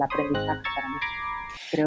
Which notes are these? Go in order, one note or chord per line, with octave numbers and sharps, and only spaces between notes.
C5 C#5 B5 C6 D#6
G#1 G#2 G#3 C4 F#6 A#6
A#5 C#6 E6 G#6 A6
A#5 B5 D6 G#6 A#6 C7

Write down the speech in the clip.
aprendizaje para mí. Creo